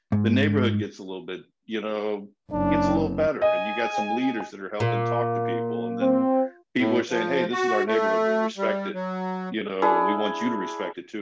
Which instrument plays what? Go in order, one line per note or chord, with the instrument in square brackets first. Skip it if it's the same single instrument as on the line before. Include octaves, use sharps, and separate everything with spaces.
[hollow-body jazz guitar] G#2
[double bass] F#1 [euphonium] D4
[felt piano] D#5 [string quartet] G#5
[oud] A#2
[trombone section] C4
[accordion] A2
F3
F#4
A3
G3
F#3
[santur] D4 E4 G#4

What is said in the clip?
the neighborhood gets a little bit, you know, gets a little better, and you got some leaders that are helping talk to people, and then people are saying, "Hey, this is our neighborhood. We respect it, you know, and we want you to respect it too.